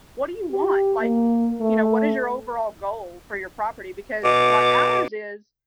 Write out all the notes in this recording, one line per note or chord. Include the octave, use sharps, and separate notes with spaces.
G4
A#3
A3
B2 D6